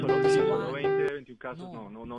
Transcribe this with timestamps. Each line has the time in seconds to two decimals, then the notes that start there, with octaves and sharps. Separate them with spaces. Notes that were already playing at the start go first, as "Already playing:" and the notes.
Already playing: C3 D#3
0.09 G4
0.24 G4
0.39 A4
0.84 G4